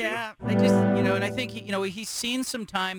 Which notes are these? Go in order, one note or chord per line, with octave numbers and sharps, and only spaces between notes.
A2 G3 B3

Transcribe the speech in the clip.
Yeah, I just you know, and I think he, you know he's seen some time.